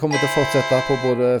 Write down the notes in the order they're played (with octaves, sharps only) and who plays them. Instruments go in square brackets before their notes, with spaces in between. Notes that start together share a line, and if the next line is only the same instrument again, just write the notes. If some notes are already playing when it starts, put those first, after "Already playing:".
[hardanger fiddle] E4 C5 [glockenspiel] G#5 B6 F#7